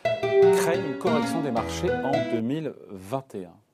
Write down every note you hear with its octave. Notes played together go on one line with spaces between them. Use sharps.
E5
G4
F#3
C#4
A#3
C#4
E2
B3
E4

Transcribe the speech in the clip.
craignent une correction des marchés en 2021.